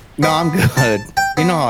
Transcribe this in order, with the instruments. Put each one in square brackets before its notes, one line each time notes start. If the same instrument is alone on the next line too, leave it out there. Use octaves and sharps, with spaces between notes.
[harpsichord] B3
A5
G5
B3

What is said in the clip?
No, I'm good. You know how